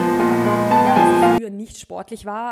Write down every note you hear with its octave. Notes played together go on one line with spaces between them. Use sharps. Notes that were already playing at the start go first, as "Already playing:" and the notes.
Already playing: A#2 F3 G#3 B3
A#2
G#3
B3 A5
G5
F3 G#5
A#2 F5